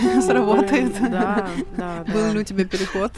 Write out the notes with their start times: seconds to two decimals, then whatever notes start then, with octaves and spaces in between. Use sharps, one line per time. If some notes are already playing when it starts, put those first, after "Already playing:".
0.05 F#4
0.28 G4
0.52 G4